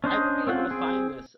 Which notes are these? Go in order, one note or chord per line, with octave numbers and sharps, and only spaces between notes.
C#4 D4 C5 D#5
C4 C#4 F4 F#5
C4 G#4